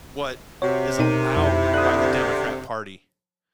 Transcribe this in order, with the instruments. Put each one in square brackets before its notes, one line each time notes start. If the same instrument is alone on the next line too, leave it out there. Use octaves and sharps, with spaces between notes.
[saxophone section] C3 [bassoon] F#4 [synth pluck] C#5
[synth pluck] B2 D#4 D#7 [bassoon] A#4
[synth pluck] F2 [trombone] E4
[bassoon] D3 [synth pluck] D#6 F#6